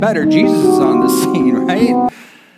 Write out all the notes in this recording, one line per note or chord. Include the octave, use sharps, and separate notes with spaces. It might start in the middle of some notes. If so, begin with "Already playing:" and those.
Already playing: D#3 G3 A#3
D#4
G4
F#4
F4
C4
C4
B3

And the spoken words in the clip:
better. Jesus is on the scene, right?